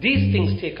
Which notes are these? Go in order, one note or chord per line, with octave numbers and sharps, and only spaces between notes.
G2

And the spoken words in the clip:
these things take